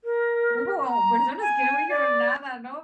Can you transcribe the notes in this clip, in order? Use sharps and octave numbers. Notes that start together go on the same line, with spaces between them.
A#4
A#5
G#5
D5